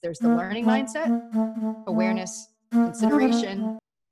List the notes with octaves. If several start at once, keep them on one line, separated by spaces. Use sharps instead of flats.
A#3
A3
A#3
A3
A#3
A3
A3
A#3
A3
D4
C4
A#3
A3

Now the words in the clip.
there's the learning mindset awareness consideration